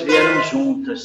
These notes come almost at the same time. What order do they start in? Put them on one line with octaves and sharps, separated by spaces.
B4 F4 C5